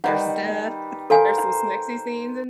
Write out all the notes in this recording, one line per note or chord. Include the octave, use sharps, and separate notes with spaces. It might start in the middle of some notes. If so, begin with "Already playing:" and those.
D#3 G3 B4 F#5
A4 A#4 C5 F5 G#5